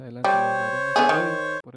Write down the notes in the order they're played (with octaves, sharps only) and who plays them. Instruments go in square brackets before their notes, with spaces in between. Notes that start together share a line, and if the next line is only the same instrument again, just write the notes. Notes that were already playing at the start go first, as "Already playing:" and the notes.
[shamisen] G3 [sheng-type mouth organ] C5 C#5
[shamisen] D3 B3 G#4
D#3